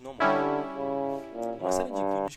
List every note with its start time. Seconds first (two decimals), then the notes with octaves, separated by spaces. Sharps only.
0.20 D3 G3 C#4 E4
0.76 C#3
1.34 A#2
1.62 F#2
1.89 G2